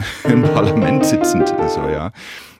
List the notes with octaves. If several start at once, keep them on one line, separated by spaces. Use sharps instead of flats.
D3
D#3
D#3
C4
D#4
F4
G4
A4
A#4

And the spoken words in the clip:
im Parlament sitzend, so, ja.